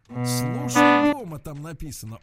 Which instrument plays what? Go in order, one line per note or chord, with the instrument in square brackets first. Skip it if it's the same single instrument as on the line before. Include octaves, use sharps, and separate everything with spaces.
[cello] B2
[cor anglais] B3 [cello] D4